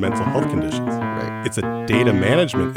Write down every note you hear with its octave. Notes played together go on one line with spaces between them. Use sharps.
A#2
A2
C#3
D#3
D3
D#3
B2
A#2
A2
A#2
B2
C3